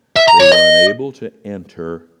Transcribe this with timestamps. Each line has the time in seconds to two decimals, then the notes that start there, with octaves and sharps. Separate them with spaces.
0.16 E5
0.28 A#5
0.40 C#5
0.52 D#5